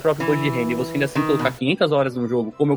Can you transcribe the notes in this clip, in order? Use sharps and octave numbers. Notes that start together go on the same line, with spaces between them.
E3
D#3
B2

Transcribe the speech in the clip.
próprio imposto de renda e você ainda assim colocar 500 horas num jogo, como eu